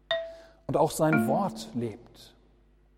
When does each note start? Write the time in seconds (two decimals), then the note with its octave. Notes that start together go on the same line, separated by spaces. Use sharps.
0.11 E5
1.13 A3 F4